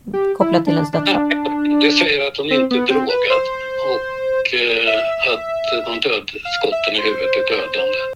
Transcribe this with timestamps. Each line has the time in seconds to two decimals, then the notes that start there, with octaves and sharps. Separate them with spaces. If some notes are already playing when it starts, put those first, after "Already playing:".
0.13 G4
0.41 E4
0.67 D4
0.93 D4
2.51 C4
2.71 B3
2.90 C4
3.09 B4
3.30 C5
4.87 E5
6.45 F5
6.72 E5
6.98 C5